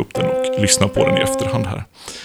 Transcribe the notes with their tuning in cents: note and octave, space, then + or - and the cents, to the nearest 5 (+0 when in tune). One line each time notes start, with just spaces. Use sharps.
C4 -25
C4 +35